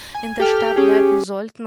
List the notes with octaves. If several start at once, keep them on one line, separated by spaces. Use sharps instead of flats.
G#5
G4 A4 G5 F6
C#4 G4 G#4